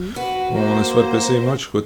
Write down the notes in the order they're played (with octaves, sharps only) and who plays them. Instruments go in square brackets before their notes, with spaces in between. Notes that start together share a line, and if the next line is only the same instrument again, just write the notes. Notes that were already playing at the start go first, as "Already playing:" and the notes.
[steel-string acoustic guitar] F#4 [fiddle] B4
[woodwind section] A#3 A#5 [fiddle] C5